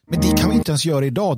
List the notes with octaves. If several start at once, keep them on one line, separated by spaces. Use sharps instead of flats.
D#2 D#3 G#3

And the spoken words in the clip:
men det kan vi inte ens göra idag.